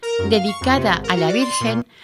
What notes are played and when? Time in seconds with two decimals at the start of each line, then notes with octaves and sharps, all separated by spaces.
0.02 A#4
0.19 F#2
0.32 F5
0.48 C#6
0.61 F2
0.76 C3
0.88 G#1
1.04 A#4
1.16 F#4
1.29 D5
1.41 C6
1.60 A#2